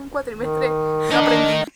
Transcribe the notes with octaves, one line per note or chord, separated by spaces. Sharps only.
D#3
D4 D#4 A#4